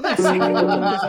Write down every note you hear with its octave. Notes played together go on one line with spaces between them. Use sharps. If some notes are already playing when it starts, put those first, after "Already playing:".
F#3
D4
F#3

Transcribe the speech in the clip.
não sei o que aconteceu.